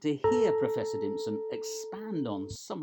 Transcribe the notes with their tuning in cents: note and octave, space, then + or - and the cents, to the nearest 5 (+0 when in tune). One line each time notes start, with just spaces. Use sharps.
A4 +0 A#5 +0